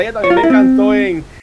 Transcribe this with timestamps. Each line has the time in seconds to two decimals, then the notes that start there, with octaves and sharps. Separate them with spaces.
0.24 C#5
0.30 F4
0.37 A#4
0.43 E4
0.50 C4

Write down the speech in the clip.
Ella también me encantó en,